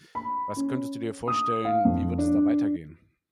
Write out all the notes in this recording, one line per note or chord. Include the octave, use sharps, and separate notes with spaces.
B5
C#4
D#6
F5
F2
D4